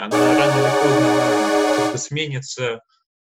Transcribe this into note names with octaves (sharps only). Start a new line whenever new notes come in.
D#4 G#4 C#5 D5 F#5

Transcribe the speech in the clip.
Она рано или поздно, она как бы сменится